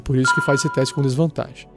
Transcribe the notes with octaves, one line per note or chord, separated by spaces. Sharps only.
B5 F6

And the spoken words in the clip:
Por isso que faz esse teste com desvantagem.